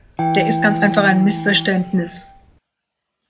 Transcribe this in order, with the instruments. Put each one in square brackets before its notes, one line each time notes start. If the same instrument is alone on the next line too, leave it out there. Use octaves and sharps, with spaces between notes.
[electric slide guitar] E3 [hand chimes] G5